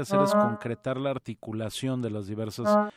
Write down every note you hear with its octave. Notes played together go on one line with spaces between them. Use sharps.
G3
G#3
G#3